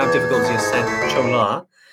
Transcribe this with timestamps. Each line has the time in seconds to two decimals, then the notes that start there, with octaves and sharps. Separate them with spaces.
0.01 E2 E3 G#6
0.33 B3
0.44 A2 A3
0.58 G#2 G#3
0.73 A2 A3
0.87 A2 A3 B6
1.02 D2 D3 D7
1.09 C#7
1.16 G#2